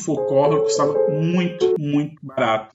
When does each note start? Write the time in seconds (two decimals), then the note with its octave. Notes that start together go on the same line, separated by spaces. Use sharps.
0.17 G#4 C5
0.46 A4 C#5
0.75 C5
0.85 A4
0.95 G#4 C5
1.61 F#4 A4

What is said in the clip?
folk horror custava muito, muito barato.